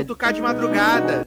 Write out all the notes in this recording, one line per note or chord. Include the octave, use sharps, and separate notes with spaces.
G#3 D#4
B2 B3
D#4
G#3 D4
D#4
B2 F#4
G#4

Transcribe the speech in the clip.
cutucar de madrugada.